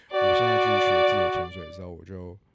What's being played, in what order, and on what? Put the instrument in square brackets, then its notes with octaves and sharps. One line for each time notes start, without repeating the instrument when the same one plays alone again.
[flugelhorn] F#4 [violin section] D5